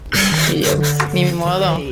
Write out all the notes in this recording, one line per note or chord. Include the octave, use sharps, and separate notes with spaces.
G3
D#3
D3
D3
D3
D#3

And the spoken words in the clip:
Y yo, Ni modo, Sí.